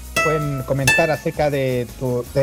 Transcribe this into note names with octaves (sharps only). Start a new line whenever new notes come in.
E5
A5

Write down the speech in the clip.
Pueden comentar acerca de, tu-